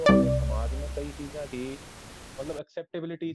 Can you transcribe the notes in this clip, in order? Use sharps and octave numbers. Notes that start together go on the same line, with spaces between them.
C2 D5